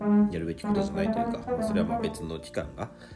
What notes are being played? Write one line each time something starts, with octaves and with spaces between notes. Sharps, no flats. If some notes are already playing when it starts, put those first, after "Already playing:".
G#3
G#3
G3
G3
A3
A#3
A#3
B3
A3
G#3
A3
A#3
A3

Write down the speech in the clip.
やるべきことじゃないというか、まあ、それはまあ別の機関が、